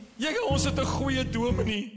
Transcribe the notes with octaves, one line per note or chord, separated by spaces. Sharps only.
F1 F2 D#3
C2 G2 F#3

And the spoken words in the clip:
Here ons het 'n goeie dominee.